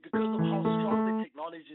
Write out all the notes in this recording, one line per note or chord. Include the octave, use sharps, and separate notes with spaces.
A3
E3
A3
A3